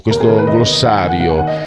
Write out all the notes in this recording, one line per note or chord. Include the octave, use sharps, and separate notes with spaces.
D#2 A#4
G#4
D#3 A#4
B4
D#2 D#5
D#3
D#2 F#5
G#5
D#3
F#5
D#2 F#5
G#5
D#3 F#5
D#5